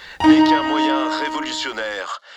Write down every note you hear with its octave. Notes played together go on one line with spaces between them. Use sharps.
D#4 A#5